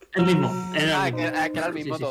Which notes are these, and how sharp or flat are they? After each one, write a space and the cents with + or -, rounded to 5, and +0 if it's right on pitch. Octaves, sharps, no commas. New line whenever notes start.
F#3 -25 A#5 +0 E6 +45
D#4 -20 C5 -25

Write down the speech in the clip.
El mismo. era el mismo. ah, que era el Sí, mismo sí, sí.